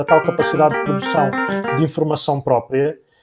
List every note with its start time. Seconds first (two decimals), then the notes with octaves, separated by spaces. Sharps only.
0.09 G4 A#4
0.24 F3
0.40 A#3 G4
0.55 F3
0.71 A#3 G4
0.86 G3
1.02 C4 A#4
1.17 G3
1.33 C4 A#4
1.48 G3
1.64 A#3 G4